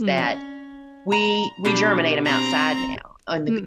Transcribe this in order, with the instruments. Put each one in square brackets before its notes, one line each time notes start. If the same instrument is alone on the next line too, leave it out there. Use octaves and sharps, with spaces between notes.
[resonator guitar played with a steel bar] C#4
A#5
B2 D4 G4
[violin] C4 A#5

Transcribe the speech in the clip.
mm. that we, we germinate them outside now in the, mm.